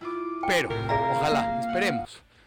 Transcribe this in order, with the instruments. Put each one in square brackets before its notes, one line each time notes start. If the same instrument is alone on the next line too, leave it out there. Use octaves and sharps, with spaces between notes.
[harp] E4 F4 D6
[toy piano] G5
[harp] A2 [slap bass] C3 [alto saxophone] A#4
[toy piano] G#4 D5 A#5 [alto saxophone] F5 [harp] A#6
[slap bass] A#3
[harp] F#5 D#6